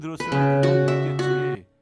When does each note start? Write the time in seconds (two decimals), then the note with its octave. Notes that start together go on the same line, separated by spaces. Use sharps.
0.20 B4
0.32 C#3
0.63 F#4
0.88 E5
1.19 F#4